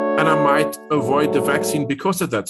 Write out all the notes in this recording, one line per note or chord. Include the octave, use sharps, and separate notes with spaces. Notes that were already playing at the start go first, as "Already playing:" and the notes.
Already playing: A3 D4 F#4 C#5
G#2 F#3 A3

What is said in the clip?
and I might avoid the vaccine because of that.